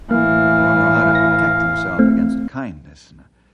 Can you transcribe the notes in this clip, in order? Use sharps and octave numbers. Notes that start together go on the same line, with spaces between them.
A2 E3 A#3 F5
A#6
A3 C4